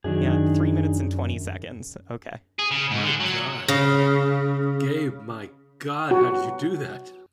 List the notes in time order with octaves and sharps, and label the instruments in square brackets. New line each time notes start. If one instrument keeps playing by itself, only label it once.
[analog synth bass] F#2 [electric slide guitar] D#3 D4 G#4
[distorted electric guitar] G#4
C#3
G#2
D3
F#3
[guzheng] C#3
[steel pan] F#4